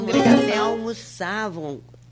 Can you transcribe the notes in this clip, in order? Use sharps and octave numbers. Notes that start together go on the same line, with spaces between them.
C#4
G4
A#3
C#4
G#4